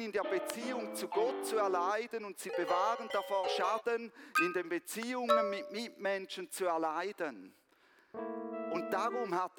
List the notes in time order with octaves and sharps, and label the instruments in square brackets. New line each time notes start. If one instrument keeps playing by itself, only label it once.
[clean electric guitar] D#4 F4 A4 D5 D#5
A3 D#4 E4 C5
F#3 F4 C5 F5 A5
B3 D4 F#4 G4
[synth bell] A#4 C5
C5 C#5 G5 C#6
C#5 B6 G7
G#4 A4 B4 C#5 F#5 G5
E5 C6
[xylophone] D#6 G6 D#7 E7
D5 C#6 E6
[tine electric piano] A3 A#3 E4
[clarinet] E5
G4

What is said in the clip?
in der Beziehung zu Gott zu erleiden und sie bewahren davor, Schaden in den Beziehungen mit Mitmenschen zu erleiden. Und darum hat